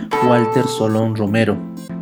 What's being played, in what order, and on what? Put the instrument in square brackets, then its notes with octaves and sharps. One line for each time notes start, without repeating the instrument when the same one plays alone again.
[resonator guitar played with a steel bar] B2 A4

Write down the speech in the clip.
Walter Solón Romero,